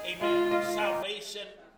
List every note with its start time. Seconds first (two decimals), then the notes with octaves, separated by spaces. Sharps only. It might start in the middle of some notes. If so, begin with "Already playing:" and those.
Already playing: D#4 G#4
0.21 G#3 F4
0.51 D#5
0.83 D#4